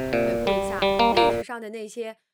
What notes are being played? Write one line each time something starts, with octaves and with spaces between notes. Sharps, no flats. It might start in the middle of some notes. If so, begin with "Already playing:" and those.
Already playing: C3
A#2
G3
G3
A#3
A#2 A#3